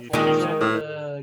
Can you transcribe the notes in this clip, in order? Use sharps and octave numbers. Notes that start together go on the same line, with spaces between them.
A#2 D#3 G#3
A2